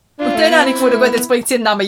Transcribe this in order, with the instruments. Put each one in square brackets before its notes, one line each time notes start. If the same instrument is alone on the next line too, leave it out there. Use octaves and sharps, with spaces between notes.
[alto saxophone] D4 [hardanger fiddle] F4
[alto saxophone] A3
B3
[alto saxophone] C4 [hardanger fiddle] E4
[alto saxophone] C4
A3
B3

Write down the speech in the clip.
Und dann habe ich gefunden, gut, jetzt bringt sie einen Namen.